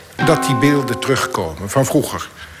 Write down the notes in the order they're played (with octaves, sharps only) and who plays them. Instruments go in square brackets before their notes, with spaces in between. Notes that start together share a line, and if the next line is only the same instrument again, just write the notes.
[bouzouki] C4 F#4 G5